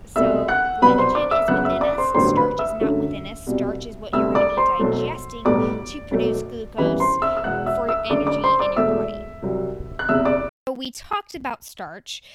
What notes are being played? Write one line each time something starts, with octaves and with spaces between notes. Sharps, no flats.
C2 B2 A3 E5 E6
F#5 F#6
C2 B2 F#3 B3 B4 B5
C5 C6
D5 D6
E5 E6
F#1 F#2 F#3 B3 F#5 F#6
E5 E6
D5 D6
C5 C6
A1 G2 D3 F#3 B3 C5 C6
B4 B5
E5 E6
F#2 D3 F#3 A3
C2 B2 G3
D2 C3 G3 B3 E5 E6
D5 D6
C5 C6
B1 B2 F#3 A3
B1 A2 G3 B3 D5 D6
B1 B2 F#3 A3
F#2 E3 G3 B3 B4 B5
C5 C6
E5 E6
E6
E1 E2 B2 F#5 F#6
E5 E6
E5 E6
F#1 F#2 D3 D5 D6
D5 D6
C5 C6
D5 D6
E1 E2 B2 A3 E5 E6
C2 C3 F#3
F#6
F#1 E2 C3 E5 E6
D5 D6